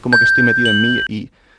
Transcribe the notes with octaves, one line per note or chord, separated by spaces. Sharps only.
G6
F#7